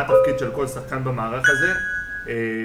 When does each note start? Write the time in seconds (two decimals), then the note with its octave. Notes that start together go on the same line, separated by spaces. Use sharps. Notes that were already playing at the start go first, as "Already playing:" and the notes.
0.09 A4 C5 B5
1.44 F#6 G#6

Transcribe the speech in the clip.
התפקיד של כל שחקן במערך הזה, אה,